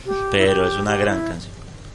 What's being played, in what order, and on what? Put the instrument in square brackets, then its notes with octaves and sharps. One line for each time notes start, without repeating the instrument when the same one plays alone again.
[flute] G4
E4
G4
G4
E4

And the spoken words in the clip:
pero es una gran canción.